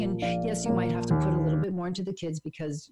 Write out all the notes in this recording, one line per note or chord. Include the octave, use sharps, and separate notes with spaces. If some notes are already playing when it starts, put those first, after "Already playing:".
Already playing: A#1 A#2 F3 A#3
A#1 D5 F5
A#2 F3 A#3
D#2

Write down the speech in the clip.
And yes, you might have to put a little bit more into the kids because